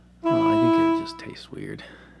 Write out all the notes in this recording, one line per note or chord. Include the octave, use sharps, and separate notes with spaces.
E4